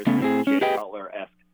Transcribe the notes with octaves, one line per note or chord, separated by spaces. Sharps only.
C#3 A3 B3 C#4
A2 C4 G#4
C#4
G4 G#4 B4 D#5 G5